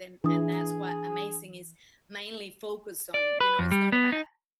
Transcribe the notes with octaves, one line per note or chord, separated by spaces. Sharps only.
E3 D4 G#4 D#6
D5
B4
F2
G3
B3
D#4